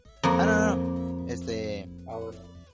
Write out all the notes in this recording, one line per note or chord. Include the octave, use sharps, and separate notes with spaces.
F2 A#3